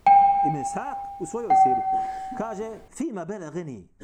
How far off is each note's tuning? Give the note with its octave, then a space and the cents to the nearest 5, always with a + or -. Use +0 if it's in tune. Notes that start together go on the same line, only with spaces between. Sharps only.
G5 +30
G5 -45